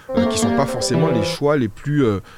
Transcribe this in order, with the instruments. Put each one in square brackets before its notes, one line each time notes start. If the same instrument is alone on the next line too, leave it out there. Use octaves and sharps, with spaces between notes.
[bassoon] C4
[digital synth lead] A#3
[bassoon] A3
[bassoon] G3 [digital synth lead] A#3
[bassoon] C4
G3
[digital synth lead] E3 [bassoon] G3
[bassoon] F3